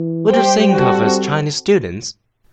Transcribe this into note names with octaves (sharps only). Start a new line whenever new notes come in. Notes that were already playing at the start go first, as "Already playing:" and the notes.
Already playing: E3
G3 G4 C5 G5
C4 F#4 A4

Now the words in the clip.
what do you think of as Chinese students?